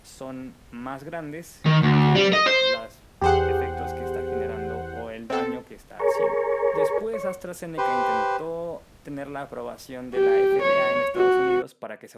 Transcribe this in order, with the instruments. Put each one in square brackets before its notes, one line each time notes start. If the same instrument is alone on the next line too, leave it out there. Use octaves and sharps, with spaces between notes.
[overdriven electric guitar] D#3
D2
G3
D#5
C5
[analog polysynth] E2 C5 F#5 [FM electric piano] G4 G#4
[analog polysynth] C4 A4
[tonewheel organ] G#4 A#4 C#5
C#5
[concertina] G4 B4 C5
[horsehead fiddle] G4
C#5
F#4